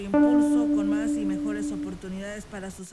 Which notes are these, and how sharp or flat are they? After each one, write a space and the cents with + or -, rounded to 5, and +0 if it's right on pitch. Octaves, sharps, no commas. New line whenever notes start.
D4 +0 D5 +0